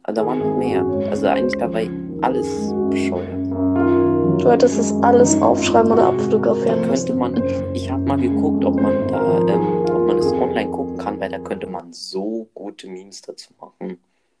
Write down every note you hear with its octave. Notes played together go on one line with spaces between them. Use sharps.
D#3 G#4
G#1 G#4
F#2 F#4
G#3 C#5
C#2
C5
C#2
F3
C#3
D#2
F#2 G#4
G#3
F#4
F#2
F#2
F#2
F#2
D#2 F4
D#3
F#3
F#2
G#3
F#2
F#3 D#4
G#1
F4
G#1
C3 F#4
G#3 G#4
C3 A#4
F3 C5
G#1
C5
F#2
F#1 C5
F#1
F#2
C#3
G#3
F2
G#1 C5
G#1
A#4
F3
D#2 G#4
D#2
F4
D#2
F2 G#4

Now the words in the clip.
Also da war noch mehr. Also eigentlich da war alles bescheuert. Du hättest das alles aufschreiben oder Da abfotografieren könnte müssen. man, ich habe mal geguckt, ob man da, ähm, ob man es online gucken kann, weil da könnte man so gute Memes dazu machen.